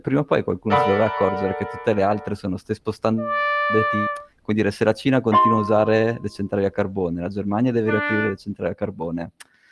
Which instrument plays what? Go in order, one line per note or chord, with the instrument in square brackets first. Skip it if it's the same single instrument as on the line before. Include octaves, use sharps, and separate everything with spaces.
[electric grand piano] A4 A#4 D5 F#5 B5
[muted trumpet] D5
[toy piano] E4 G4 D#5 C6
[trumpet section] D4